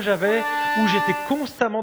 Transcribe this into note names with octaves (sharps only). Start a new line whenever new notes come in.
D4 A5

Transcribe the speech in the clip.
j'avais où j'étais constamment